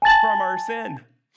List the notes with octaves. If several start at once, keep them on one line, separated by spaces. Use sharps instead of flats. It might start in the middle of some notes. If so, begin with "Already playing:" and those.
G#5 A5 A6 F#7